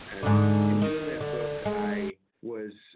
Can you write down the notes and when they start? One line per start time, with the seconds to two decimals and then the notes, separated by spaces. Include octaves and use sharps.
0.23 G#2 D3
0.82 D#3
1.21 D3
1.65 G#3